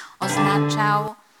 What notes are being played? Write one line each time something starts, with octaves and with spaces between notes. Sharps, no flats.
C3
G2
D3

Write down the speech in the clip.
oznaczał